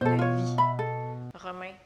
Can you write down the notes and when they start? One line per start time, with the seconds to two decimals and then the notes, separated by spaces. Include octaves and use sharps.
0.01 B2 A4 C5
0.19 F4 C#5
0.58 E5 B5
0.79 A4